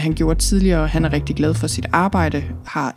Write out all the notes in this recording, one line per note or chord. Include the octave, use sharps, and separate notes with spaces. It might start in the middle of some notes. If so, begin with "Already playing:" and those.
F#1
C#2
F4
A2
E2
F2
E1